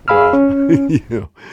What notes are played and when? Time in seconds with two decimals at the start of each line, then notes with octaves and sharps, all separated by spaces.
0.08 G#4 F5 B5 E6 F6
0.33 C#4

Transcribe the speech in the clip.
Well, you know,